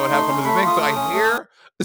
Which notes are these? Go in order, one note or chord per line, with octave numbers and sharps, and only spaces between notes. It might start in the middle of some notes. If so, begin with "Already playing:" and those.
Already playing: D#4 C6
A3
C#4
A3 B5
C#6
F4
D#6
A3
C#4
A3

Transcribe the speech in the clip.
would have come as a thing. So I hear,